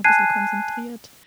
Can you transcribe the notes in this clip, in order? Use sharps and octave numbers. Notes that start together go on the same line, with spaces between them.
G#5 A5 F#6 G#6 C7 D#7